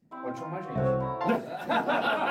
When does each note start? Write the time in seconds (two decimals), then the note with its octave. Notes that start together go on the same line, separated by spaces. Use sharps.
0.11 C4 E4
0.37 F4
0.63 F#4
0.76 C2 A3 C5 C#5 E5 A5
0.98 A3 E4 A#5
1.21 F5 A5 C6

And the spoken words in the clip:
Pode chamar a gente. É,